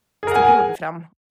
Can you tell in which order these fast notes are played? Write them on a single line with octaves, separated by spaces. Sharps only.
G#4 A#4 F#5 G#5